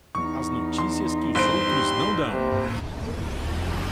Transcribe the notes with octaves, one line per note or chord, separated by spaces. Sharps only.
E2 D#4 C#6
C6
G1 C5 C6 D7
G3
C3 A#3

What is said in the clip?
As notícias que os outros não dão.